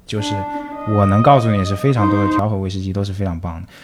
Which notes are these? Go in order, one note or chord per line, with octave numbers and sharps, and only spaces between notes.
D4
D#5
D#4 C5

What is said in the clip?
就是我能告诉你，是非常多的调和威士忌都是非常棒的，